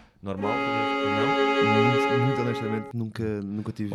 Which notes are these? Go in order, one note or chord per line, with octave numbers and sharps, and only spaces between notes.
C#4 G#4